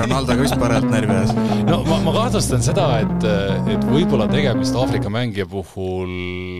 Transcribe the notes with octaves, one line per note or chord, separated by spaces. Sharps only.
D2
D2 B3
C3
C4
C3
C4
B3
C3
A#2 A3
A#2
A3
A#2 G#3
C2
A#2 G3
A#2
C2
A#2
C3 D#3
D3
C2 D#3
F#3
C3 F3
C2
C3 F#3
C2 A3
G#3
C2 A#3
A3
G#3
C2
G#3
B2 G3
B2
C4
C2
C#4
B2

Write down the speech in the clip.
Ronaldo ka vist parajalt närvi ajas. no ma, ma kahtlustan seda, et, et võib-olla tegemist Aafrika mängija puhul,